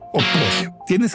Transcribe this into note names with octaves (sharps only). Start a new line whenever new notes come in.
F#3 A#3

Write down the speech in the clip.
o precio. Tienes